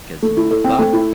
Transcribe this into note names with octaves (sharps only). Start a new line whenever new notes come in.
A3
E4
A4
C4
A3
E4